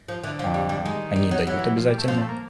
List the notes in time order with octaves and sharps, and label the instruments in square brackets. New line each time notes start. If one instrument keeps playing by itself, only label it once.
[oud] F3
[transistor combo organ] D3 [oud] E3
[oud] F3
G3
G3
[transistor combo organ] D#3 [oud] G#3
[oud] G3
F#3
[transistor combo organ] E3 [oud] F#3
[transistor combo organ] F3
G3
A3
[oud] F3 [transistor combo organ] C4
[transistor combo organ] A3
A#3